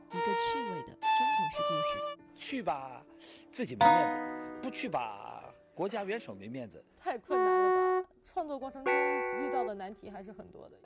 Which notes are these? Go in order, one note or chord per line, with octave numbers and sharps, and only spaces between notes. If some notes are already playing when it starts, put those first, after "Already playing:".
A#4
A5
D5
B3 D#4 F5 A#5
F#4
F#4 B4 G5 A5 B6 C#7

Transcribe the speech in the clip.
一个趣味的中国式故事。去吧，自己没面子；不去吧，国家元首没面子。太困难了吧？创作过程中遇到的难题还是很多的。